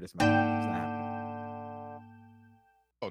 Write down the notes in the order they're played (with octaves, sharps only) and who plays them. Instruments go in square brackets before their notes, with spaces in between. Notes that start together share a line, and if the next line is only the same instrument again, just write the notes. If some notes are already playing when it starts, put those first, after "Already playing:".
[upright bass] G#2 A#3 [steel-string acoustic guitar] D3 [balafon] D#4 D5 [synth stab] G5 G6 E7